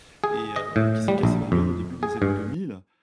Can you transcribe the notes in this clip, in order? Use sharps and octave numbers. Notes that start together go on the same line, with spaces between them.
G#4
D#5
A2
G3
A#1
F2
G#4
G2